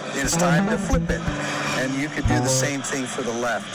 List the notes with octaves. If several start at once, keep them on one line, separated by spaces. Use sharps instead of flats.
D3
E3
F3
E3
G3
A3
G3
F3
E3
E3
D3
A2
B2
C3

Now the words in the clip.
It's time to flip it. And you could do the same thing for the left.